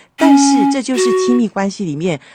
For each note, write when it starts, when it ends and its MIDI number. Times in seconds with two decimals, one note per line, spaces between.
0.20 0.72 61
0.95 1.36 66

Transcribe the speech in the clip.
但是这就是亲密关系里面